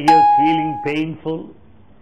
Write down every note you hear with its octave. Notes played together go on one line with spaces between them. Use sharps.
G#5